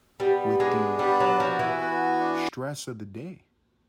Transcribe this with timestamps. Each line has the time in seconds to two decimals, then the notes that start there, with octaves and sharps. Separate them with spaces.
0.20 G3 B3
0.60 G#3 D4
0.99 G3 B3
1.20 F#3
1.40 F3 F#4
1.59 E3
1.80 B3
2.20 D4